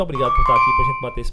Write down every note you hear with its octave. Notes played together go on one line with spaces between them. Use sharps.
C#6
D6
C#7
C6
D7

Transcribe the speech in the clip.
obrigado por estar aqui pra gente bater esse